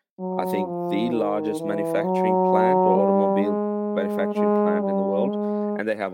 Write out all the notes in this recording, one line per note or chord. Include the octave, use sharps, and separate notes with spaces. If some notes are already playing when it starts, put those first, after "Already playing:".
F#3
F3
D#3
E3
F#3
G3
G#3
G#3
G3
G#3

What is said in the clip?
I think, the largest manufacturing plant or automobile manufacturing plant in the world. And they have